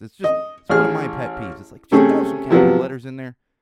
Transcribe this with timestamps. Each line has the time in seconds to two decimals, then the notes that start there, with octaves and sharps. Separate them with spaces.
0.24 D#5
0.69 A1 G#4 F6
1.92 C3 A3 C4 C#4 G#4
2.50 C3 F3 F#3 B3